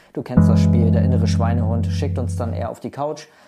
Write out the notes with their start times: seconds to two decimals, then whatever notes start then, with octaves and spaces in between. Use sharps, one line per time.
0.37 F#2 E3 G#3